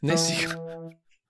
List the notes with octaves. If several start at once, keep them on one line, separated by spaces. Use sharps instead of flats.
E3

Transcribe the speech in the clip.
Nessiga